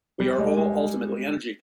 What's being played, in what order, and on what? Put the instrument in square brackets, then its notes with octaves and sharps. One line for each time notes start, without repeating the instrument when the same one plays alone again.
[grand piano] G3
G#3
G#3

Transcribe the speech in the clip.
We are all ultimately energy.